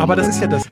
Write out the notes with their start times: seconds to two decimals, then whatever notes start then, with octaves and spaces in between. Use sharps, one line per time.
0.20 G#2 E3 G#3 C#4 G#4
0.34 F#4
0.47 G#4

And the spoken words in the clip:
Aber das ist ja das.